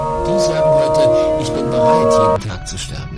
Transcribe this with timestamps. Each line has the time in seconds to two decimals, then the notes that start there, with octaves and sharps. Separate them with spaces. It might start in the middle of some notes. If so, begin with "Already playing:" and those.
Already playing: A#3 C#4 G#4 A#4 C#5 D#5 F5
0.10 F3 F4
0.20 G#3
0.30 C#4
0.49 D#3 D#4
0.65 C#4
0.78 G#2 D#4
0.93 F3 F4
1.08 F3 G#3 G#4
1.37 A#2
1.67 G#3 A#3 A#4
1.81 C#4 C#5
1.95 G#3 C#4 C#5
2.11 D#4 D#5